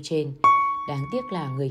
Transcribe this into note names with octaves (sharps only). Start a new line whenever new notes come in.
C#6